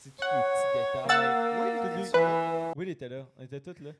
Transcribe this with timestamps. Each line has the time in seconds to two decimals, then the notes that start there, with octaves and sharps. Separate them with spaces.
0.22 C#5 F#5
1.09 A#3 F#5 E6 A6
2.14 E3 B4